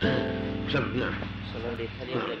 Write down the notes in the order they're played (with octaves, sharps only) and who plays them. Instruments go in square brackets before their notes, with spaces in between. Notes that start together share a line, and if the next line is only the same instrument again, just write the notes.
[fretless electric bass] A#1 G2 A3 C4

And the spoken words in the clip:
سم نعم. صلى الله هل يبدأ نعم.